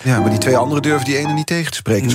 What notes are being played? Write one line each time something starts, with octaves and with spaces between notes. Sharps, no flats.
G#2 F3 G#3 C#4 E4 G5
A5
G5
G#5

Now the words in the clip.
Ja, maar die twee anderen durven die ene niet tegen te spreken.